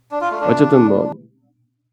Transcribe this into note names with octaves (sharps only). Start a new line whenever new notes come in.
D4
F4
A3
D4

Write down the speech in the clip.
어쨌든 뭐